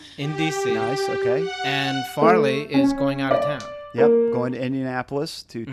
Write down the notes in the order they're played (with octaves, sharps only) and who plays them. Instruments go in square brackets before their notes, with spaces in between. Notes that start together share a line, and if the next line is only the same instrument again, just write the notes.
[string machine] G4
F#5
[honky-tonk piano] A3
C#4
D5
A#3